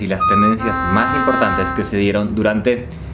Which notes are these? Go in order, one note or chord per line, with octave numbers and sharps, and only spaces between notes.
D#6
C4